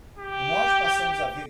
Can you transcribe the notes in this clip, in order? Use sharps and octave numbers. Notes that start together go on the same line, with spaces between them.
G4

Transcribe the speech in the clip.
E nós passamos a ver